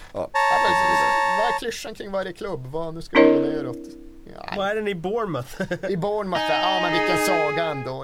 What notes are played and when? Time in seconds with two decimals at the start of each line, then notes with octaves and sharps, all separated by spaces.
0.35 C#5 A5 A#5
3.15 C4 D4 E4 A#4 C#5 D#5
6.36 D#4 G#5
6.89 G#4